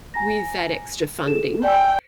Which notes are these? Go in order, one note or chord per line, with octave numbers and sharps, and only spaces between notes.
G#5 A#5 A#6
G#4 A4 E7
D5 G5 G#5 E6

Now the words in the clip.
with that extra funding